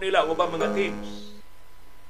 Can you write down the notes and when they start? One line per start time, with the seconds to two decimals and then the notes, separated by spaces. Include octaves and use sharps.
0.20 G#2 A#4
0.60 G#3 G#4 B4 C5 E5 D#6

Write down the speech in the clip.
nila ang ubang mga teams.